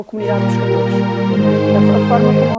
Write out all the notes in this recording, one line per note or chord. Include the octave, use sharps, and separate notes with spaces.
A#2 G3 A#4
A#4
G#2 D#3 G#3 C5